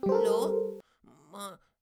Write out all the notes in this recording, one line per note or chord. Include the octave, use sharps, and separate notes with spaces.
G3 G4 A4 A#4 C5